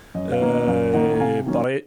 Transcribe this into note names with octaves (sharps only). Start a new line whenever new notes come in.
F#2 D#5
F5
D#3 A#3 C#4
D#5
F#2 F5
D#3 A#3 C#4 D#5 F#5
A#5
C3 F5 G#5
D#3 F#3 A#3 C#4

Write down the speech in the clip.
Euh,